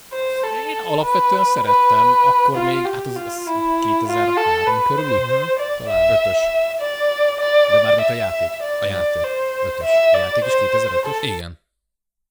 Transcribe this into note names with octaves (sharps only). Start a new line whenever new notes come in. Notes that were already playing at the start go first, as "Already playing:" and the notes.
C5
A4
B4
B4
F4
G4
F4
E4
F4
A4
B4
C5
D5
E5
D5
D5
E5
D5
D5
C5
E5
D5
C5
A4